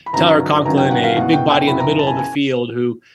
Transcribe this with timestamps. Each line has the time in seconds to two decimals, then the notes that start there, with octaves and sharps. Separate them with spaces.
0.06 B5
0.13 G1 F#2 D#3 F#3 A#5
0.65 G1 F#2 D#3 F#3 A#5
0.77 G5
0.91 F#5
1.04 F5
1.16 F#1 E2 B2 F#5
1.33 G5
1.51 G5
1.67 F#1 E2 B2 B5
1.80 A#5
1.99 A5
2.07 G#5
2.19 G#5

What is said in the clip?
Tyler Conklin, a big body in the middle of the field, who